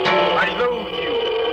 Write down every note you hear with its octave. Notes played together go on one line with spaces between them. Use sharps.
F3 F#3 E4 F#4 A#4 D5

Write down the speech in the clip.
I loathe you.